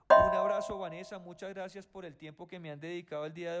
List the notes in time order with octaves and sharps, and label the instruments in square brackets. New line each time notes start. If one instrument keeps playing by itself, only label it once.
[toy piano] C#5 D#5 E5 G5 B5 C6